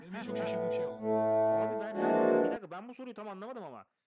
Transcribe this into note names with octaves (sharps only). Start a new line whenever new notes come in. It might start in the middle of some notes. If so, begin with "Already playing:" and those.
A2 B3
A2 A3
E3 F3 G#3 A#3 D4 F#4